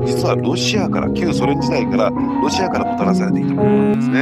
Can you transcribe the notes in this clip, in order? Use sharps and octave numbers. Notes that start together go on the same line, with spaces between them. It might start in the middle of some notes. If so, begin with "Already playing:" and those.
Already playing: B2 G#4
B2
B2
C#2
C#2 A#4
B4
C#3
G#5
B3 A#5
B3
C#4 B5
A#5
A#3 F5
F#5
B3 F5
F#3
C#3
G#3